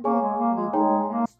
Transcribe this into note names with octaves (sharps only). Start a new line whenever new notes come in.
A#3 G#4 C#5 G#5 C#6
G#3
A#3
G#3
G#3 D#4 G#4 C#5 G5 A#5
A#3